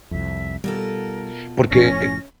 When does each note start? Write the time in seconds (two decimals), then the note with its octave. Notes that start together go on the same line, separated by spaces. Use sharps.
0.11 C2 F2 E5
0.64 B2 G3 F4 A4 A#4
1.71 F#1 A2 F3 C#4 A#6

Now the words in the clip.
Porque